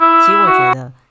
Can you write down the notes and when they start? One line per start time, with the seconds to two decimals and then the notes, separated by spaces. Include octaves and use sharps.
0.01 E4
0.47 F#4